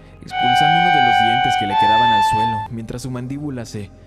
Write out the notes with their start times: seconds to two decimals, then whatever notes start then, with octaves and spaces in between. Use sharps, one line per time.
0.34 F#5 G5
1.73 A5